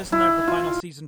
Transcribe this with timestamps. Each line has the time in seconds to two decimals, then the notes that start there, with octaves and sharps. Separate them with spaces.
0.12 E4
0.48 F4